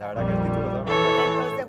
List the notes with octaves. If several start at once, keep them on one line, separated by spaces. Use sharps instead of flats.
A#1 F2 G3
E3 A4 C#5